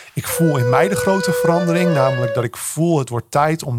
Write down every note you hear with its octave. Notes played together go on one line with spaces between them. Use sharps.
C5
B4
B4
D5
B4
D5
C#5